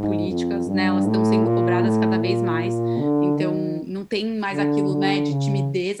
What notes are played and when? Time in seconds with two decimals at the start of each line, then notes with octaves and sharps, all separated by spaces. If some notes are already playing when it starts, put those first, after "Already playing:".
Already playing: G#2
0.28 F2
0.66 G2
1.05 A2
1.43 A#2
1.83 A2
2.21 A#2
2.97 D3
3.36 D#3
4.52 D3
4.90 D3
5.29 C#3